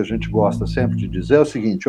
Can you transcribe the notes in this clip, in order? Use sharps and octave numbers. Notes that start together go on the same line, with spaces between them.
A1
A2 F3 A#3
A1
A2 F3 A#3
A1